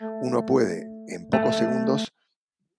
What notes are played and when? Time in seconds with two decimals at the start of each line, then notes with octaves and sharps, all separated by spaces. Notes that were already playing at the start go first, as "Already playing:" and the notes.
Already playing: A3
1.33 A3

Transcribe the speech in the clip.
uno puede en pocos segundos